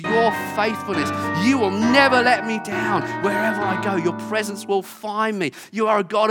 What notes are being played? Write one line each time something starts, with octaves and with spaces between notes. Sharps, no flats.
G2 D3 F#3 C4 D#5
C5
D5
G2 D3 A3 D4 D5
A#4
A4
D#3 G3 A#3 D#4 G4
F#4
A#2 A3 D#4 F#4
D#4
D#4
F#4
A2 G3 D4 F#4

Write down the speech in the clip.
your faithfulness. You will never let me down. Wherever I go, your presence will find me. You are a God